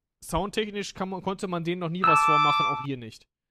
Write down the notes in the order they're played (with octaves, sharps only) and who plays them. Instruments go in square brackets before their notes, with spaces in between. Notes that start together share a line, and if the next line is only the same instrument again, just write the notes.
[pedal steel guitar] A5 E6 [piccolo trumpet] D6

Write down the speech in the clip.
soundtechnisch man, konnte man denen noch nie was vormachen, auch hier nicht.